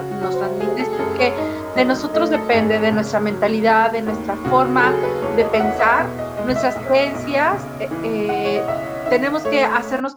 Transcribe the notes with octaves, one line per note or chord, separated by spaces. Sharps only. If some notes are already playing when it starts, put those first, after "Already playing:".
Already playing: C#3 F#4
F#4
F#3 F#4
A3 G#4
A4
G#4
F#2 A4
C#5
G#2 D#5
F#3 D#5
A3 D#5
A4
G#1 G#4
C#3
F#3
A3
D#2
C#3 F#4
F#4
A4
F#3 G#4
B4
E2 C#5
D#5
E5
E2 F#5
E5
B2
D#5
G#3 D#5
E5
B1
B1
C#3
E3
G#3 F#5
C#5
D#5
C#2 E5
D#3 E5
A3 C#5